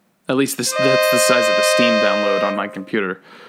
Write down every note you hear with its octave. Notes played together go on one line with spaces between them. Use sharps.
C5 D#5